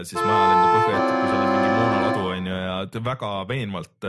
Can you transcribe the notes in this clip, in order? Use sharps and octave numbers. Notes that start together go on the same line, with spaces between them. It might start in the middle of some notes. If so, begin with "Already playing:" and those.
F4 A4 A5
F#3 C4 E4 F4 D5